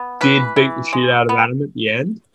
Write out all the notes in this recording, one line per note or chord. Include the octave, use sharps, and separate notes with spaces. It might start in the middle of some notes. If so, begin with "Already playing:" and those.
Already playing: B3
E3 B4
E3
G#3
B3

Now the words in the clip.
did beat the shit out of Adam at the end.